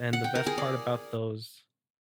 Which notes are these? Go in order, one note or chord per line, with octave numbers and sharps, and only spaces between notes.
F#5
G5
A#4
G#4
D5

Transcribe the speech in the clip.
And the best part about those